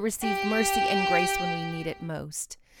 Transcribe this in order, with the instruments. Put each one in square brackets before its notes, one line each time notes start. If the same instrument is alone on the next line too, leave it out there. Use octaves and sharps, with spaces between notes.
[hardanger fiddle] G4 G5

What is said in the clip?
receive mercy and grace when we need it most.